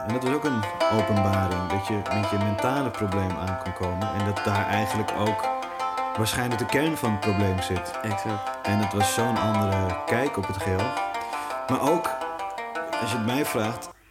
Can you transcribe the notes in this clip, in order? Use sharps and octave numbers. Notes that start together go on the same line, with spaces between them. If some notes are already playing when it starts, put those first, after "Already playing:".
Already playing: C3
F3
A#3
D4
F3
C3 E4
F3
C4
C3
D4
G3
A#3
C3
F4
F3 E4
A#3
D4
F3
C3
E3
A3
C3
F3
A3
C4
F3
D3 F4
A3
C4
D3
F3
A3
C4
F3
C4 A4
C4
F3
F3
D3
A3
D4
D3
F3 F4
A3
C4
F3
C3
G3
C4
C3
C3 F4
G3
C4 G4
C3
D3 E4
G3
D4
D3
E3
A#3
D4
E3
D4 F4
G3
A#3
D3
C3
E3
A3
C3
E3
G3
A#3
E3
D4 F4
F3
A3
D3
F3